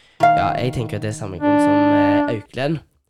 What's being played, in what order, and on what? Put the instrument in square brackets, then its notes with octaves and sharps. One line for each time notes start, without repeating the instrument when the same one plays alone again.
[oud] D#3 F5
[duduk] D4